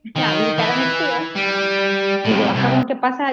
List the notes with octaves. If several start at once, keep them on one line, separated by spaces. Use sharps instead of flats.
D#3
E3
G3
F2 A2
C2